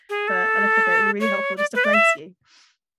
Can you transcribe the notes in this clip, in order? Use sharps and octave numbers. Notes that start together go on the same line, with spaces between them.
G#4
A4
C#5
D5
B4
D5
E5